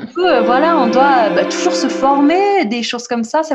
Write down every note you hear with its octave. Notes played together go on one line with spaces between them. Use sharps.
G3 D4 E4 F4 C5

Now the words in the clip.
du coup, euh, voilà, on doit bah, toujours se former, des choses comme ça, c'est